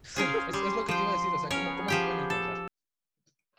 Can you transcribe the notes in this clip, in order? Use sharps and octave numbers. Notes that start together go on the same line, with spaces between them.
C#4 G#4 A#4 C5 F5
G3 C#4 G4 C6
F3 G5 C6
B3 C#4 G#4 A#4 C#5
F3 G4 G5
A4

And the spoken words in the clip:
Sí, es, es lo que te iba a decir, o sea, ¿cómo, cómo te pueden encontrar?